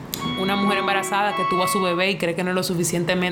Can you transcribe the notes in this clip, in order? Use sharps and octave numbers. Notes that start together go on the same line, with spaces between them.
E2 D3 A3 C#6
E3 F#3 G3
E4
E5 C#6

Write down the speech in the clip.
una mujer embarazada que tuvo a su bebé y cree que no, es lo suficientemente,